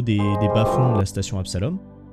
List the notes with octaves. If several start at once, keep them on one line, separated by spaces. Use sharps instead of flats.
G#3 G#4 C5
D#5
G3
D3 E3 F3 A3
D4 A4 G5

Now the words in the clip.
des, bas-fonds de la station Absalom.